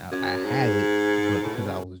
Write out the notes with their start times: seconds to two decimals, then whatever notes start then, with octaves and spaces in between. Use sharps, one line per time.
0.11 F#2
0.44 G#2
1.43 A2
1.54 B2
1.66 C#3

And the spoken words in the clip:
I, I had it, but because I was